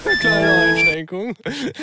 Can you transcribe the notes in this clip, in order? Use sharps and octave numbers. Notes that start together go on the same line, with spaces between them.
A6
E3 A3
G#6
D7